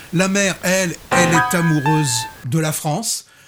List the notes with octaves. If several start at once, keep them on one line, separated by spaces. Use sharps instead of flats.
D2 B2 C5 G5
F#5 B5 D#6 G6 G#6
A5